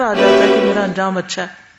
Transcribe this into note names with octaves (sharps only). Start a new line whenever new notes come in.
A#3 C#4 F#4 G4 B4 E5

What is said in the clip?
آ جاتا ہے کہ میرا انجام اچھا ہے۔